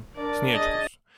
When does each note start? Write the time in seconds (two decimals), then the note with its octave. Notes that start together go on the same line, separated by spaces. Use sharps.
0.15 D4 A#4 D5
0.52 G#4 D#5 A6